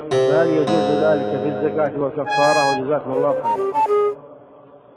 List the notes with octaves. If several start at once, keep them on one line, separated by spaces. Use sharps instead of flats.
C3
G#2
G#5
B4
C5
A#5
G4
A5
G#4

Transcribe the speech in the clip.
فهل يجوز ذلك في الزكاة والكفارة؟ وجزاكم الله خيرا